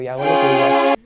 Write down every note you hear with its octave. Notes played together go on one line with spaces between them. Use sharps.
C#4 F4 G#4 G5